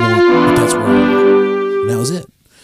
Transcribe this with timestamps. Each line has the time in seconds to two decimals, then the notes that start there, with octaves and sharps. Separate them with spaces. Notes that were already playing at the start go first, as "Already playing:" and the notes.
Already playing: F4
0.28 E3 B3 D4
0.83 G3 B3 D4 G4